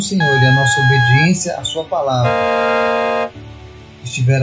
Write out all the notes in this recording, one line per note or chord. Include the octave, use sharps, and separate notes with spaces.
G#5
A#3 C5 D#5 F5 G#5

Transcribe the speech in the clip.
Senhor e a nossa obediência à Sua palavra estiver